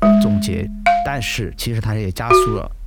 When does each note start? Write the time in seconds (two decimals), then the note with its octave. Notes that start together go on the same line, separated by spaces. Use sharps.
0.02 G#3
0.86 F5
2.30 F#4